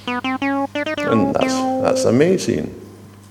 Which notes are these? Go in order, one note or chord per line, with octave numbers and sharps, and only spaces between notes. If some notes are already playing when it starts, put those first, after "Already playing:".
B3
C4
C#4
D4
D#4
D4
C#4
C4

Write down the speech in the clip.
And that's, that's amazing.